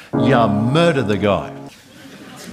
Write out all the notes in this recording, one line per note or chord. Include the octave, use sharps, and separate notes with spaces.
C#2 C#3 A#3 D#4